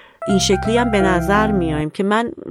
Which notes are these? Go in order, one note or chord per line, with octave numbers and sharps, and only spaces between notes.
E5
C2 F5
G5
C2 E5
F5
G5
E3 F5
C3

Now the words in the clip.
این شکلی هم به نظر میایم که من